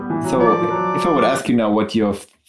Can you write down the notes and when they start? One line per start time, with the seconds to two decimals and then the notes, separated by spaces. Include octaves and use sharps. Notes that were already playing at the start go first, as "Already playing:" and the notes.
Already playing: G3 B3
0.10 E3
0.24 F#3
0.40 F3 D5
0.61 F3
0.70 F#3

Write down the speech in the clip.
So if I would ask you now what your